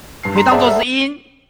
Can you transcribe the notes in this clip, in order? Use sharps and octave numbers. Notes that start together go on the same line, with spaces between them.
G2 C7
A#5 C6
G#4 C5 D5 E5 F#5 A5
A4 E5